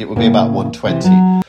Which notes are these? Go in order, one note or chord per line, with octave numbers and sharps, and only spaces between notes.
A2 C#3 A#3
C3 E3
F#3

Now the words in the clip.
it would be about 120